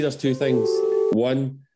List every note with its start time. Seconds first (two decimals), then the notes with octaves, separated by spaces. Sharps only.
0.26 C5
0.42 A4
0.53 G4
0.64 F#4
0.75 G4
0.83 A4
0.92 G4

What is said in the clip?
there's two things. One,